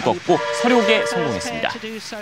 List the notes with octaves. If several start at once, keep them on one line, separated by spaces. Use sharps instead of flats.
A#4 D5 B5 G#6